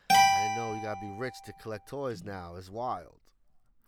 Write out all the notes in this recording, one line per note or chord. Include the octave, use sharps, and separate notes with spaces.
G5 B5